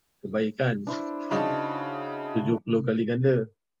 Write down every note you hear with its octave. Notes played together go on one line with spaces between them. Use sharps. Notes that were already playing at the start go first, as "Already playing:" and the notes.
D4 E4 C5
C#3 D#4 F#4 A5